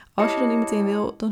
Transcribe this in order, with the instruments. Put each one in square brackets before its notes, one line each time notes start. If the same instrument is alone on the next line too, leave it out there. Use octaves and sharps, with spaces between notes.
[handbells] E4 G4 C#5 D#5 A5 C#7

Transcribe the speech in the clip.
Als je dat niet meteen wil, dan